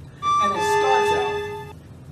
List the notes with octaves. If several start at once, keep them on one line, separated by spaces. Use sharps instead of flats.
D6
G#4 A5